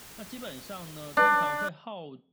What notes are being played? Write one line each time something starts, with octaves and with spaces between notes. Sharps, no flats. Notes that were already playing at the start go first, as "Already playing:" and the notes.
D4